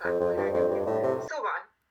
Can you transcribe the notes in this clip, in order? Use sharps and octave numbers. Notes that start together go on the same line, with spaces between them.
F2
F2
G2
F2
G2
A2
C3